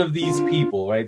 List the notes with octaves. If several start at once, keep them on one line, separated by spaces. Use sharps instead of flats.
D3 F4